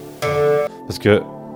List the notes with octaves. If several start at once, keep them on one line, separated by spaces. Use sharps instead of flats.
D3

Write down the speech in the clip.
Attends, parce que